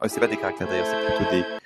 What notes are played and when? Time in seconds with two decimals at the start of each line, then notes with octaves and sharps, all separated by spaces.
0.11 E4 G4 G#4 E5
0.62 A3 E4 C5 E5 G6 G#6